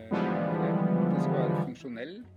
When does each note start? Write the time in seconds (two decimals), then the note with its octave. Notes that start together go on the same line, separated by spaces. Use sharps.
0.11 D3 E3 F3 G3 G#3 B3